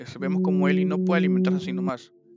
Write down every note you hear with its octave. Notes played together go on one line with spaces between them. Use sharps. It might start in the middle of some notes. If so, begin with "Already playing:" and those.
F#3
F#3
F#3